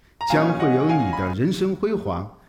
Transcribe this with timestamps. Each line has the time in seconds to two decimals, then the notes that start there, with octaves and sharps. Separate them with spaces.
0.21 A#5
0.30 A#2 F#3 C#4 F5 G#5
0.60 D#5 F#5
0.80 F#5
0.89 F5 G#5
1.13 B5